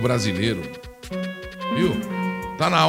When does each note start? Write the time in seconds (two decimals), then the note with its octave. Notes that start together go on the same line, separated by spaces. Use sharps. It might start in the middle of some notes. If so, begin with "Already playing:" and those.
Already playing: B4
0.12 C4
0.61 B3
1.11 F#3 C#5
1.60 C5
1.71 A#3
1.81 A3
1.91 G#3
2.01 G3
2.10 F#3 A#4
2.59 F3